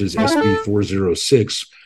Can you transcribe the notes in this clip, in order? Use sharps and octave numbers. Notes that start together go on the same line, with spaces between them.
A3
C#4
E4
D4
A4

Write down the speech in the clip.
is SB 406,